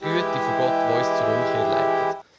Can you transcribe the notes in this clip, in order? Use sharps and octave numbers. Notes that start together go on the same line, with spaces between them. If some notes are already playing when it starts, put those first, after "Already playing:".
E3 G#3 E4 G4